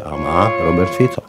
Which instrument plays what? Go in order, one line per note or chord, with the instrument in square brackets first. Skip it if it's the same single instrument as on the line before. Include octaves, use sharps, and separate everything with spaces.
[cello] F4 C#5